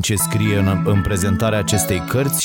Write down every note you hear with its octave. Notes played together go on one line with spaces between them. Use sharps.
B5
E3 E5 A5
C#4
E3
A3
A3
E3
E5
C#4 C#5 F#5
E3
E3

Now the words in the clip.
ce scrie în, în prezentarea acestei cărți